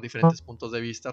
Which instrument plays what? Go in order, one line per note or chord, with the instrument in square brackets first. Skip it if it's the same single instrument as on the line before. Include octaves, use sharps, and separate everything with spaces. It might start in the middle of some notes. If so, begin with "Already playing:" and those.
[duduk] E3